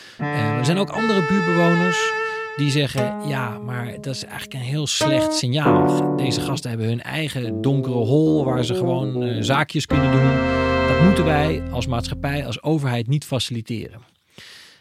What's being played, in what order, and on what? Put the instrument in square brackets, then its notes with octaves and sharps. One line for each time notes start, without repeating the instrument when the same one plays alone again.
[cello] D3
A4
[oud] G#3
D#4
[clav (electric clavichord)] D3 F#3 B3 D4 F4 F#4
[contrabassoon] A2
C3
D#2
D#2
F#3
F3
G#2
B2
A#1
[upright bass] E1 E2 [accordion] C3 A#3 [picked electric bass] C4 [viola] C5 E5